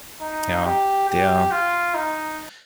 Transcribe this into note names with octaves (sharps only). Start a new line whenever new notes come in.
D#4
G4
G4
F4
D#4